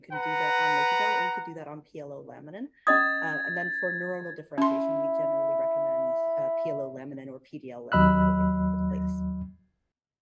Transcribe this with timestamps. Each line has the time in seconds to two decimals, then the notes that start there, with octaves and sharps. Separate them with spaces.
0.12 B4 F#5 A#5
2.87 C#4 D#5 D#6 G#6 A6
4.58 C#4 E4 C6
7.92 D#2 F#3 D#5 B5 E6 F#6